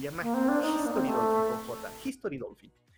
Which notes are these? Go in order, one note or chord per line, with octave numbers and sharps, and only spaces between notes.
A#3
C4
D4
D#4
D4
A#3
C4
A3